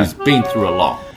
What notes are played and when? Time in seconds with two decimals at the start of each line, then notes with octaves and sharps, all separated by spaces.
0.19 G4
0.30 F#5
0.41 C#5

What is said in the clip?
who's been through a lot.